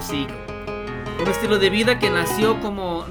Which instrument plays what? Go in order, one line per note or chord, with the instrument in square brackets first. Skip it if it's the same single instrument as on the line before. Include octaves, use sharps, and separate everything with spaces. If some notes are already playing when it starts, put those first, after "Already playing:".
Already playing: [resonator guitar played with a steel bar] F2
G#3
G#3
G#3
G#3
B2
G#3
B4
G#3 A#4 C#5
B2
G#3
B2
B2 G#4 B4
G#3
F#4
B2 C#4 F4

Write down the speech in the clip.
siglo. Un estilo de vida que nació como